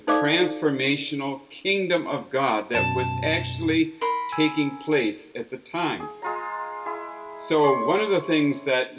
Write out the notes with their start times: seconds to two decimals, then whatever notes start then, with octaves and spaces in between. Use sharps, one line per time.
0.07 D#4 A4 C5 D5 F5 D6
2.75 F#2 B2 A5
4.01 A#4 B5 C6
4.32 G#5 E6
6.00 G#4
6.22 G#3 F4 A#5
6.86 E4 G#4
7.63 C#5 C6